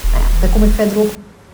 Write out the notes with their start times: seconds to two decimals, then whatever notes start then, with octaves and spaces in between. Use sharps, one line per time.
0.04 D#1